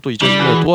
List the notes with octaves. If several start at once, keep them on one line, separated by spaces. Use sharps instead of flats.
G3 D4 E4
E3 F#4 G#4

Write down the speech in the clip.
또 2011년에 또